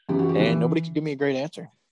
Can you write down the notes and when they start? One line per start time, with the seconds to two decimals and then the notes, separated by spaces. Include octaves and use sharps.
0.09 F#2 E3 G4
0.19 F#4
0.29 G4
0.39 E3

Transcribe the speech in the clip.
and nobody could give me a great answer.